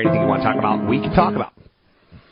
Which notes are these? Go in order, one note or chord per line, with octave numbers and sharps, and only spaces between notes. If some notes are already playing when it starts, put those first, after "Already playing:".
E3 C5 E5
C3
C#2
G#3
G#2
G#2
G#2
G#3